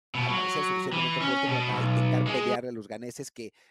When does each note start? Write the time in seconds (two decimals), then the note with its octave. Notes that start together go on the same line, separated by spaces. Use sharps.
0.15 B2
0.29 F#3
0.92 E3
1.21 C#4
1.46 B2
1.70 B1
2.27 G#3